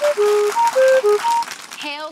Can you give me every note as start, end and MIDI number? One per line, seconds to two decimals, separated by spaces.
0.01 0.11 74
0.17 0.49 68
0.55 0.68 82
0.75 0.99 72
1.03 1.16 68
1.23 1.40 82